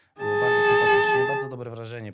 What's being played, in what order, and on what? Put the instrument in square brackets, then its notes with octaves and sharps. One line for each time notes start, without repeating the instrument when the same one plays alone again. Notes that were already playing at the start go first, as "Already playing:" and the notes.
[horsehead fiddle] G#4 A5